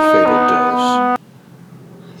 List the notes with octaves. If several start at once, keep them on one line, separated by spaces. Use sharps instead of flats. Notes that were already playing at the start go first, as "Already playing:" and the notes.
Already playing: D#4
B3
B3